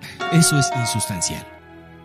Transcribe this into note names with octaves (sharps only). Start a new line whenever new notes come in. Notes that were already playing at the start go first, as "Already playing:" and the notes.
F#4 F5
D#4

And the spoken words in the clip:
eso es insustancial.